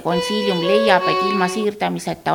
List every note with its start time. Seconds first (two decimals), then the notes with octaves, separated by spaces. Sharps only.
0.10 B4
0.65 C#5
1.02 F#4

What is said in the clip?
konsiilium leiab, et ilma siirdamiseta